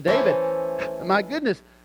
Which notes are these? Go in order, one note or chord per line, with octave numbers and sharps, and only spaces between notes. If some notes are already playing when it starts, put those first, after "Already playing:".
E3 A3 C#4 C5